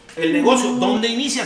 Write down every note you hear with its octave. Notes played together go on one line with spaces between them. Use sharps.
E4
D4
B3